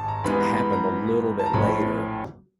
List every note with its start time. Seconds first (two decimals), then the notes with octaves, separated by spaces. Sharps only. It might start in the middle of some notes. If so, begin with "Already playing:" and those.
Already playing: G#1 G#2 A5
0.08 A#5
0.24 G2 E3 G#3 B3 B5
0.40 A#5
0.57 B5
0.73 A#5
1.39 A5
1.46 A#5
1.53 A#1 A2 F3 A3 C#4 B5